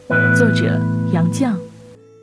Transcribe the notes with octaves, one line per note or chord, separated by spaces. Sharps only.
A2 E3 B3 B4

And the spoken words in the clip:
作者杨绛。